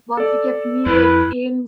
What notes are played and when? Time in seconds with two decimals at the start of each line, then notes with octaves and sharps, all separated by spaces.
0.17 A4 D5
0.86 F2 E4 B4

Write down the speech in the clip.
want ik heb niet echt één